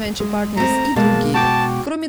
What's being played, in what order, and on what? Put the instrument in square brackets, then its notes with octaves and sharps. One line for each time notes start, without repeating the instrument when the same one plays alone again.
[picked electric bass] G#3
[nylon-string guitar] A3 C4 [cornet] A#5
[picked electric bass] B2 [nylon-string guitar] G#3 [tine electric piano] A#3 [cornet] A5
[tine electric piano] F#4 G5 D6 [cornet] A5